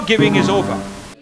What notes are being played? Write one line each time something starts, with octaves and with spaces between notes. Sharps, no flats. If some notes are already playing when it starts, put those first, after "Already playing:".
D#3
G#3
C#3
G2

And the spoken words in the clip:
giving is over.